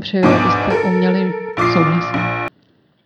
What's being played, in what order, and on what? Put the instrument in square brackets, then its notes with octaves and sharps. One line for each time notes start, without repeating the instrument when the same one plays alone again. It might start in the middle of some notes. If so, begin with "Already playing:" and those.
[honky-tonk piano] D2 G#2 B2 D4 D#4 D6
A4 A#4
A#1 F4 D6 D#6 C7
A#1